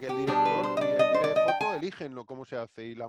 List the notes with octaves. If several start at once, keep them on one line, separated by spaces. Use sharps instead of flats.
G4
B2 G3 D4 G#4
B4
C5
D#5
D5
D#5
C5
D5
D#5
G5
G#5